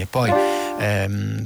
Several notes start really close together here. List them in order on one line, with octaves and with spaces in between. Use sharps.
F#5 F4 D4 G4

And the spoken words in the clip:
e poi ehm,